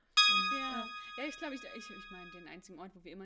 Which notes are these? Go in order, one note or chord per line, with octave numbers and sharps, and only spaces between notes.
D#6 G#6